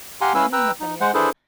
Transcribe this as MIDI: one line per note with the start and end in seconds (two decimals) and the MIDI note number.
0.21 0.33 67
0.21 0.33 77
0.21 0.33 78
0.21 0.33 80
0.21 0.33 82
0.21 0.33 84
0.35 0.46 61
0.35 0.46 64
0.35 0.46 71
0.35 0.46 77
0.35 0.46 80
0.35 0.46 88
0.53 0.71 71
0.53 0.71 79
0.53 0.71 82
0.53 0.71 88
0.53 0.71 90
0.80 0.94 63
1.01 1.11 56
1.01 1.11 72
1.01 1.11 78
1.14 1.29 62
1.14 1.29 64
1.14 1.29 68
1.14 1.29 69
1.14 1.29 71
1.14 1.29 72